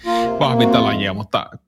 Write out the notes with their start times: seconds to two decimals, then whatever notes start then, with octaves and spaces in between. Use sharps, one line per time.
0.06 A#3 F4
0.22 C3
0.38 A#3
0.53 C3
0.62 F#4
0.70 F2 F4
0.86 F2